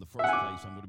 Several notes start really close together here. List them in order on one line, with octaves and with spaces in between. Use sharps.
E5 F#5 G#5 D6